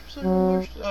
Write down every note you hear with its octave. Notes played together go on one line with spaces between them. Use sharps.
F#3